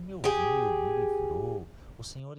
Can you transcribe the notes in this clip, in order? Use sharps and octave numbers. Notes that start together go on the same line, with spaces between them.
G4 G#4